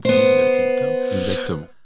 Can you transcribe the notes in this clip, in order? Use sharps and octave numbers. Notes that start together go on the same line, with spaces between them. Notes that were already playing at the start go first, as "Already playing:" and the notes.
B3 C5